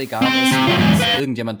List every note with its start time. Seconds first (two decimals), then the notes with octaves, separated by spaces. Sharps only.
0.22 C4 C6
0.52 C3
0.67 F#3 F4
0.78 E2 G#2
1.00 B4 F5